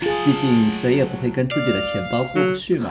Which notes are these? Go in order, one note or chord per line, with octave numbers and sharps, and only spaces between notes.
F#3 F4 G#4 A5
D5 F5
F#3